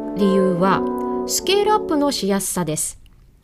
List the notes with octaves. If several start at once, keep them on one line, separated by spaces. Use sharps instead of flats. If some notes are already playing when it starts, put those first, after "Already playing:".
Already playing: D2 D3 A3
C5
F#2 F#3 B3 B4
F#2 F#3 A3 A4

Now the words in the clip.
理由は、スケールアップのしやすさです。